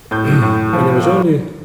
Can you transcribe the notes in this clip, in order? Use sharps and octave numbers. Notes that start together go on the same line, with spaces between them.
A2 G6
A2
F3
A#3